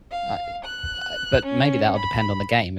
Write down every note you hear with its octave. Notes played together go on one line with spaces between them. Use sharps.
F5
F#6
C#4
B5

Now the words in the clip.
Uh, uh, but maybe that'll depend on the game.